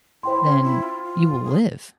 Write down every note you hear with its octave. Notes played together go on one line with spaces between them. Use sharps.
E4 C5 G5 C6
C#4
E4
F4
F4
G#4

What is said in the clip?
then you will live.